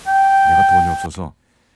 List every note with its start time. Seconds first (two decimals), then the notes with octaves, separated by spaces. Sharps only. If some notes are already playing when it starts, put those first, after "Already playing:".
0.07 G5